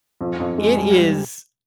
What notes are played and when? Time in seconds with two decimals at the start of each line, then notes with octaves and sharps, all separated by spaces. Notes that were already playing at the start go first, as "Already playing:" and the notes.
0.21 F2
0.40 F2
0.58 G#3
0.77 G3
0.96 G3